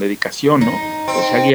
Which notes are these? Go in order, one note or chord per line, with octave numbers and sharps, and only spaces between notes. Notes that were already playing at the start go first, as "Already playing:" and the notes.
D#4
C4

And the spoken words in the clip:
dedicación, ¿no? El Shaggy